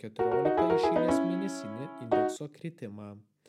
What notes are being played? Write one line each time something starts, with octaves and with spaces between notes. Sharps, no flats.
F#4 A#4
F#4 A#4
D#4 F#4
E4 G#4
F#4 A#4
E4 G#4
B3 D#4
C#4 E4
D#4 F#4